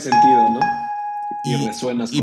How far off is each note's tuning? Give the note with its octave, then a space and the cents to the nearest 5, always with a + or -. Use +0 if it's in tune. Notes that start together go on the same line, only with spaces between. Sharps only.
G#5 +15
G#5 -5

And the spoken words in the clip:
sentido, ¿no? Y, y, y